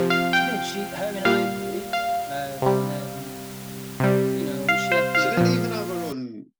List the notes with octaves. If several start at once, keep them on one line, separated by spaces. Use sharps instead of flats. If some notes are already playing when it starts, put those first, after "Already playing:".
Already playing: C3 F3
F5
G5
A#2 G3 F5
F5
C3 G3
C3 G3
F5
C5
F5
A#2 F3